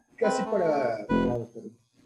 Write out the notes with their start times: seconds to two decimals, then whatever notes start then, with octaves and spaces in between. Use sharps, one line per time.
0.23 C4 B4
0.45 A3
1.09 F1 B4